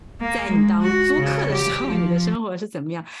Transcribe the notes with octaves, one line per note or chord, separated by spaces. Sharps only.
A#3
G#3
F#4
C#3
G4
F3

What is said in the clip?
在你当租客的时候，你的生活是怎么样？